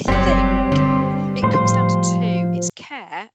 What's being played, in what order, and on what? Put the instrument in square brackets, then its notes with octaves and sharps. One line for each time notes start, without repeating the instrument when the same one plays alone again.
[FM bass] F#1 [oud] F#3 G3 [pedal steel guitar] C4 G4
[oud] G2 [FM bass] D3
[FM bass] A2 [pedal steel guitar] F3 C5 C6